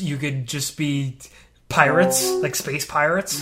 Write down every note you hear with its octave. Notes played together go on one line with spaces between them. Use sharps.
C3
F#4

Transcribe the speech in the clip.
You could just be pirates, like space pirates.